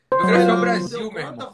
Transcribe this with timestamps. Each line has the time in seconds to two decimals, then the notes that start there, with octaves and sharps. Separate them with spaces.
0.12 C5
0.24 F#3
0.35 F4